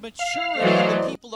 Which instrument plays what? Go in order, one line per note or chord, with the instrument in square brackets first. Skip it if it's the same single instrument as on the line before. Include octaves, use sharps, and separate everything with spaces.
[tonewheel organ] F5
[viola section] E3 F#3 A3 [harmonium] C5 D5 D#5